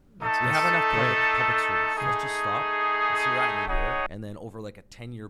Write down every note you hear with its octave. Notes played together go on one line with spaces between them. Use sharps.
A3 D#4 A4
A3 D#4 G#4
D#4 G#4 C#5 F#5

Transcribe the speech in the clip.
That's we that's have enough great. public public servants. Yeah. Let's just stop. Let's see where we're at in a year, and then over like a ten year